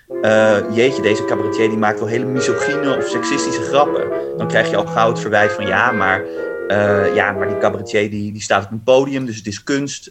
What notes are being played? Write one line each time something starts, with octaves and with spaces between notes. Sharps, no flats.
C3 F4
A#3 E4
E3 F4
C#3 E4 G4
C#3
G#2
G#2
G#2
G#2
C#3 G4 A#4
G4 A#4
C#3 G#4 C5
G4 A#4
G3 G4 A#4
F4 G#4
A#3 E4 G4
E4
C#2
E3
C#2 E4
F4
C#2 E4 G4
E3
E3
E3
G#2
F3 G#4 C5
A#3 A#4 C#5
E2 G#4 C5
E2
F2 G4 A#4
F2
C4 F4 G#4
G2
G#3 E4 G4
A#2